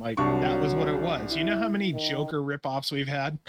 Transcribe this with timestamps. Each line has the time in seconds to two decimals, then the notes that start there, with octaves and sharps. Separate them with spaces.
0.17 C2 F#3 D4 C#6
1.30 E4
1.94 D#3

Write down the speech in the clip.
Like that was what it was. You know how many Joker ripoffs we've had?